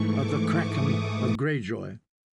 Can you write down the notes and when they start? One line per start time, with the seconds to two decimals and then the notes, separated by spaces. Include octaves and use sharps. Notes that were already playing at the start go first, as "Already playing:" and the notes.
Already playing: G#2 E3 A3 C#6
0.08 D6
0.63 D#6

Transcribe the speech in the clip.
of the kraken of Greyjoy.